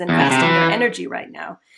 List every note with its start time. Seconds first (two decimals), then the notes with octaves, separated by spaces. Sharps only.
0.09 E2
0.20 C#3
0.31 C3
0.42 E3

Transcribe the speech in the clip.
investing their energy right now,